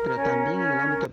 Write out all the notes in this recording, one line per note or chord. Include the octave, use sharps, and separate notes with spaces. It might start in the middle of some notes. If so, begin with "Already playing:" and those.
Already playing: A#4
C#4
C#4
A#4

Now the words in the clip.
pero también en el ámbito